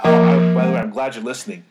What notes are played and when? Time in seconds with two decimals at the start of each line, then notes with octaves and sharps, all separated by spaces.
0.04 F3 A#3
0.22 F3
0.41 F3
0.59 G#3